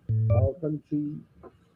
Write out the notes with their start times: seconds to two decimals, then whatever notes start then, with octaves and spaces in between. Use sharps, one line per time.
0.09 A2
0.30 F#2 D5